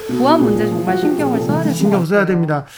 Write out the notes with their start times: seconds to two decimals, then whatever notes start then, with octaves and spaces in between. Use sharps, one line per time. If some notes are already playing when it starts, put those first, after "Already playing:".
Already playing: A4
0.09 B2
0.24 B2
0.40 A#2 G#4
0.56 F3
0.71 F3
0.87 F3 F#4
1.02 F3 G4
1.18 A#2 G#4
1.34 C3 A4
1.49 E3
1.65 E3
1.80 C3